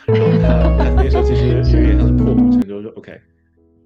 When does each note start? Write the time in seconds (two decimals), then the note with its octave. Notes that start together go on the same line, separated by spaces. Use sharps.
0.08 A2 A4
0.21 A4
0.26 E3 B4
0.43 B1 D#5
0.61 B1 C#5
0.78 B2 G#4
0.96 C#2
1.13 C#2 G#4
1.31 B2
1.49 B2 E4
1.67 B1
1.74 D#4
1.84 B1 C#4
2.02 B2 B3
2.19 D#3 A3
2.37 B3